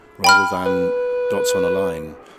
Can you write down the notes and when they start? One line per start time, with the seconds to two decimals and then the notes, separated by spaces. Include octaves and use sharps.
0.24 G5 B5 F6
0.66 B4